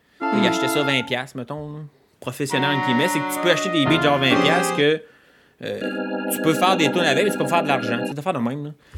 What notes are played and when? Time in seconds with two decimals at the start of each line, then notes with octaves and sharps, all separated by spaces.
0.22 C#4 E4 A4 F5 A5
2.51 F#3 D4 A#5
3.37 D#5
3.86 E2 F4
4.30 F3 B3 C#4 D4 G4 G#4 C5
5.81 G3 B3 C4 D#4 G#5 F6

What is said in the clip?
Il Mm. achetait ça 20$, mettons, là. professionnel, entre guillemets. C'est que tu peux acheter des beats genre 20$ que euh, tu peux faire des tunes avec, mais tu peux pas faire de l'argent. Tu sais, de faire de même, là.